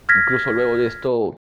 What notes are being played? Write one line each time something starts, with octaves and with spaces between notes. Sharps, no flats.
F6 G#6 A#6 B6